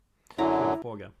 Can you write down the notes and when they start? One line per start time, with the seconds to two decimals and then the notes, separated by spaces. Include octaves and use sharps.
0.38 F#2 D3 F#3 E4 A#5 D6